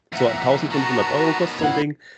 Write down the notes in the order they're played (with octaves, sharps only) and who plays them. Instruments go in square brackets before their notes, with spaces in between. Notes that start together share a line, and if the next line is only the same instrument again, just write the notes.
[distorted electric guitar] F2 A#2 [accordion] E5 F#5 A#5
[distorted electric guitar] D#3 B3 [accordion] F#4 A5 A#5
[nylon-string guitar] E2 E4 F#5 [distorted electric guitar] C#5 B5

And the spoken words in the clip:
So 1500 Euro kostet so ein Ding.